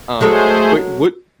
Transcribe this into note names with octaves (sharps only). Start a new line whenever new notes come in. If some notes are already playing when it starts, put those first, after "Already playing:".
F#3 G#3 A3 G#4 A4 C5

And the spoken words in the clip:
Um, but what